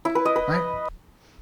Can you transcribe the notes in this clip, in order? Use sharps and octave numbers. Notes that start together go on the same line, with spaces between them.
E4
B4
D#5
B4